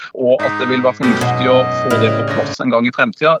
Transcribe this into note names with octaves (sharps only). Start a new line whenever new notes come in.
G#2 D#4 B6
F#2 B2 A3 B3 G4
G#2 B2 D#5
A2 C#3 G3 E4 B4 F6
G1 D3 A#6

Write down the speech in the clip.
Og at det vil være fornuftig å få det på plass en gang i fremtida,